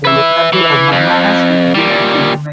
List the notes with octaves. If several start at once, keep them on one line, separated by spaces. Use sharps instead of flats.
B4 E5
E3
F2
A#2 G3